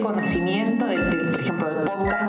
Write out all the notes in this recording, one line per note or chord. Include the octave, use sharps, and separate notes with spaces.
C#4 A#6 E7
F6 A6 E7
F5 F6 A#6 B6